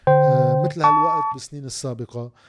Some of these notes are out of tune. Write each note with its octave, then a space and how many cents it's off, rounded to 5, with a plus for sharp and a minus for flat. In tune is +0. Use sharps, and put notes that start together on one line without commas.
D3 +0 C5 -5 G5 -20
A5 +0 C#6 +40